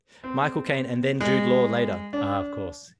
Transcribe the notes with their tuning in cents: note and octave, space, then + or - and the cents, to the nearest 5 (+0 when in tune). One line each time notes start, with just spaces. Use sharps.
C4 -20
G#3 -25
D4 -35